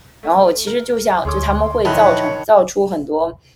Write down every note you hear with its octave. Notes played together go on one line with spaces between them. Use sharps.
A3
A#4
D2 G#4 C#5 C6 D6
A#1 D#3 E3 E4 C#5 A5 B5 F#6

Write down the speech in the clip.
然后其实就像就他们会造成造出很多